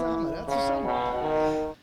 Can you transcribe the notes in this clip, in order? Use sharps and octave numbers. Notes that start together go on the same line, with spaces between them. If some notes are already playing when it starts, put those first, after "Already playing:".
Already playing: E3
C#3
B2
D#3